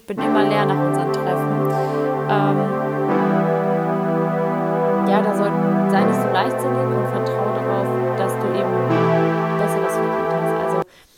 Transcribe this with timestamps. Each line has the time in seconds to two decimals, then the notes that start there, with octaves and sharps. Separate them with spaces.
0.17 D3 A3 C4 G4
3.07 E3 G3 B3 E4
5.97 B2 A3 C4
8.89 E3 A3 E4 G4